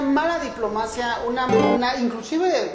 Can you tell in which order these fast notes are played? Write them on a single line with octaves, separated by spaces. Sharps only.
G3 A4 C5 D4 G#4